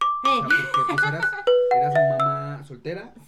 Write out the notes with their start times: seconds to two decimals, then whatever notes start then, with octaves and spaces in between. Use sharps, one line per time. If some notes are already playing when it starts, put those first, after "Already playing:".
0.01 D6
0.25 D6
0.51 F#6
0.74 D6
0.98 F#6
1.23 F#6
1.47 B4
1.71 F#5
1.96 E5
2.20 E6